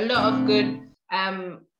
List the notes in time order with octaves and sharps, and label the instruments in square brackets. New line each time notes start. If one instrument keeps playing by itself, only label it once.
[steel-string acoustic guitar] B2 D3 A3 [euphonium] C4